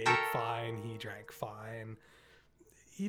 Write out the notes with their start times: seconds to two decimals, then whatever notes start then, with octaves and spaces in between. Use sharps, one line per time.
0.05 A4 A#4 C#5 E5 G5 A#5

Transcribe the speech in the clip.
ate fine, he drank fine. He